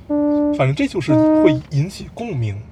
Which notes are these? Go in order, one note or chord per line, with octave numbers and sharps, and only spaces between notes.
D4
D#4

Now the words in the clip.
反正这就是会引起共鸣。